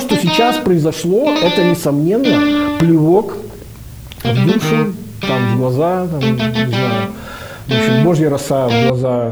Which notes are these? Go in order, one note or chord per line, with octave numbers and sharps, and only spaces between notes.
D4
D#4
D4
D#4
D4
D4
A#3
G3
A3
D#3
G3
A3
A3
A3
G3
A3
A#3